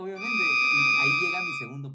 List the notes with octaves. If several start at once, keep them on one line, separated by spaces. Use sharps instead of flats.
D6 D#6